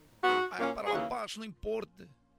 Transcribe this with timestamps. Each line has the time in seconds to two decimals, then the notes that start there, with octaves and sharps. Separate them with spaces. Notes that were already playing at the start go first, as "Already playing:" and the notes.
0.23 G#2 F#3 B3 F#4
0.58 A#2 A#3 C#4
0.86 G#4
0.93 D#2 C#3 E3 A#3 F#4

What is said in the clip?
Ah, para la paz no importa.